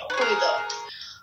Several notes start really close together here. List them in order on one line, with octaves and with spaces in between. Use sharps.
B4 C#5 G#4 A#4